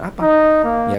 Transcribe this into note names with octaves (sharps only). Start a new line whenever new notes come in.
D#4
A#3